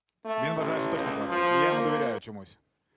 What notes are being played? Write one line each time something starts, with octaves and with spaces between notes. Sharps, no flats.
A3
A1
C#2
F3
A#3